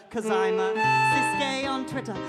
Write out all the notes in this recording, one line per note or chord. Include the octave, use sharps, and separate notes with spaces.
A3
A5